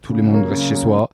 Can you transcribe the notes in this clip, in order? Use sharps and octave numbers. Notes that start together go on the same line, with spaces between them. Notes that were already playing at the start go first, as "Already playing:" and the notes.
C#3
F#3 A#3
C#3
F#3 A#3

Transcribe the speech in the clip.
Tout le monde reste chez soi.